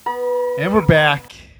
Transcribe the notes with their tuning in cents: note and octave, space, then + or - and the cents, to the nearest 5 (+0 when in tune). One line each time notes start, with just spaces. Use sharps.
B3 +0 B5 -45